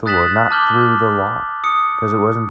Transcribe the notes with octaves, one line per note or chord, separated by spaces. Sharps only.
D#6 F#6 A6 B6 E7 F#7
A5 D6 F6 G6 F#7 G7
D#6 C#7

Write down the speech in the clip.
the Lord, not through the law, because it wasn't